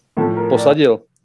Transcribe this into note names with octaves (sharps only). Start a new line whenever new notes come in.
A2 F3 A4
A#4
D5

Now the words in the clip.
posadil,